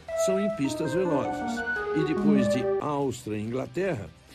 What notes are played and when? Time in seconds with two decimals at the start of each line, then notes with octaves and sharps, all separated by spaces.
0.08 E5
0.64 D#4
0.85 C5
1.05 D4
1.25 F#5
1.42 A#3
1.57 F#6
1.76 G#4
1.99 F#4
2.17 G#3
2.36 D5
2.54 G4